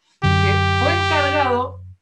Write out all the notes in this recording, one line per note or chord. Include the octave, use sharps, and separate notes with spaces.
F#2 D3 G4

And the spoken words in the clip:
que fue encargado